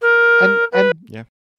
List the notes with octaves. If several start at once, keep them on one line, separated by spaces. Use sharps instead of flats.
A#4
B4